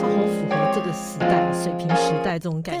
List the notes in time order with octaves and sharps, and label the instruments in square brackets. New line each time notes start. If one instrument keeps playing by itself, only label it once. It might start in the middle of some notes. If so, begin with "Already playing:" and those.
Already playing: [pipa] C#3 G3 A#3 [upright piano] F3 G#3
[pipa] C4 G4 C#5
[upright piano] F3 [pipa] G#3 C4 F4
[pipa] A#3 C#4 F4 G#4